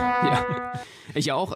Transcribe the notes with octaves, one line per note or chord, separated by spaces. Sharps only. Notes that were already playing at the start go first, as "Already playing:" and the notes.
Already playing: B3